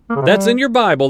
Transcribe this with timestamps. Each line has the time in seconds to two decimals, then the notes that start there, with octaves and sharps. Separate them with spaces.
0.10 A#3
0.16 C#3
0.22 C3
0.28 G3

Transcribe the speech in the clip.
That's in your Bible.